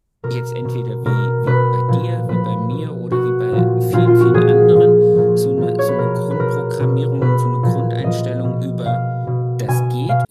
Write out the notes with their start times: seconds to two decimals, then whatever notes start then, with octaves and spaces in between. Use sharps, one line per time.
0.23 B2 A#4
0.65 B2
1.06 B2 A#4
1.47 B2 B4
1.88 A#2 F3
2.29 A#2 F3 B4
2.70 B2
3.11 B2 F#4
3.52 A#2 F3
3.93 A#2 F3 F4
4.07 F4
4.21 F#4
4.34 A#2 F3 G#4
4.75 A#2 F3
5.16 A#2 F3
5.57 A#2 F3
5.79 C#5
5.89 B4
5.98 B2 A#4
6.31 B4
6.39 B2 A#4
6.80 B2
7.21 B2 B4
7.63 A#2 F3
8.04 A#2 F3 D#5
8.44 B2
8.86 B2 F5
9.27 B2
9.68 B2 G#5
10.09 B2 F5